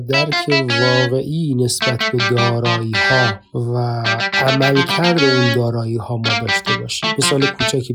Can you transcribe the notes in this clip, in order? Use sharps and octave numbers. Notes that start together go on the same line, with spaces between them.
E4
F4
E4
C#4
A3
A3
G3
G3
F3
G3
G3
G3
G3
A3
G3
F3
G3
A#3
C#4
C#4
A#3
G3
G3
A3
F3
G3
A3